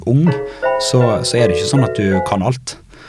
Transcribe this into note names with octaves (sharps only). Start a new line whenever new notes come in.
D#4 G#4 C#5 F5 A#5
C5 E5 G5 B5
F#4 B4 D#5 G5
D#4 F#4 A4 D5 F5
F#4 B4 E5
C5 F5 G#5